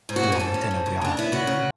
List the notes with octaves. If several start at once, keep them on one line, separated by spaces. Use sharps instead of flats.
G#2
F#4
G#2
G#4
G#2 A4
C#4
G#2
C#3
C#3 D4
B3 E4
C#3 F#4
C#3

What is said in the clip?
ومتنوعة.